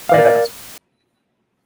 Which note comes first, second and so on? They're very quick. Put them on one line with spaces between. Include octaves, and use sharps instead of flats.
F5 D5 A#4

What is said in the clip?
Cuéntanos.